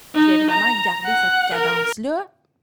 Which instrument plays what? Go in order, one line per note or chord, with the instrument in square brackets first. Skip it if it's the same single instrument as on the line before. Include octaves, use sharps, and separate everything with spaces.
[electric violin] D#4
A#5
F#5
A#4